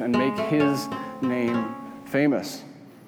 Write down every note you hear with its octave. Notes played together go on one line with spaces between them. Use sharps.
G#3
A3
C#4
C4
C4
C4
C#4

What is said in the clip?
and make His name famous.